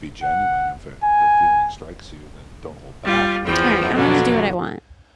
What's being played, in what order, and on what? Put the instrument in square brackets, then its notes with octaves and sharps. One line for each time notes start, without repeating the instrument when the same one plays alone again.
[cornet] F#5
G#5
[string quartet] G3 F4
E2 E3 F3 G5
F2 B2 D3 F#3